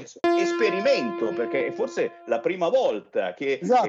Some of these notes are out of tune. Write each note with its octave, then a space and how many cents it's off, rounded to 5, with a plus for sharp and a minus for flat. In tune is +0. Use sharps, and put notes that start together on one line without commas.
F4 -30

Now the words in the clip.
esperimento, perché è forse la prima volta che esatto.